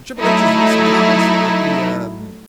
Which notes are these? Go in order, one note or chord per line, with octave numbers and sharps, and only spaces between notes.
F#3 A3 D#4 E4